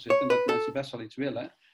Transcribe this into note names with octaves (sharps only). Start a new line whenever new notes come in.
C#5
B4
A4